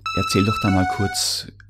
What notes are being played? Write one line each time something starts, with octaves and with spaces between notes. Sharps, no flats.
E6
F#5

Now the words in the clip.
erzähl doch da mal kurz